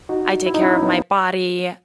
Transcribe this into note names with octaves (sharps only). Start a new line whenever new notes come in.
D#4 F#4
E4
D#4
C#4 E4
B3 D#4